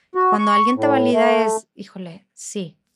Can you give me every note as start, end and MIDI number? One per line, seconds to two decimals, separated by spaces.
0.15 0.35 66
0.38 0.72 85
0.76 1.10 45
1.13 1.57 57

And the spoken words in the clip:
Cuando alguien te valida es, híjole, sí,